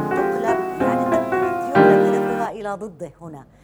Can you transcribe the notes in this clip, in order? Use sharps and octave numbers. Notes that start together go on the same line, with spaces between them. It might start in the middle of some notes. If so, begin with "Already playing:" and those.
Already playing: D3 F3 G#3 C4
F#4
F4 G4
E4 F#4
B2 G#3 C4 F4
F4
E4
F#4
F4
D#3 G3 A#3 D4 F4 G4